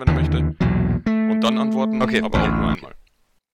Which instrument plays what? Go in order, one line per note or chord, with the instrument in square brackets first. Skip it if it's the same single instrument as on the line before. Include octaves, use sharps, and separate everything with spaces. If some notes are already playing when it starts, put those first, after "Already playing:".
[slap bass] D#2 D3 E3
B1 E2 A#2 F#3
A3
A1 D2